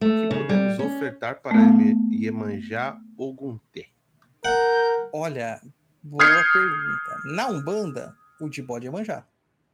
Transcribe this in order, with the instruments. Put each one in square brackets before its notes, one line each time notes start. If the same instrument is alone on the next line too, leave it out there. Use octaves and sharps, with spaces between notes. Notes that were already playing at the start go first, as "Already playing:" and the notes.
[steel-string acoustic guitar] A3
C#3
G3
C#4
[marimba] A3 B3
[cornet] A#4 [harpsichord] F#5 [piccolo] G6
[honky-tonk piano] D#6 F6 G6 G#6 C7 C#7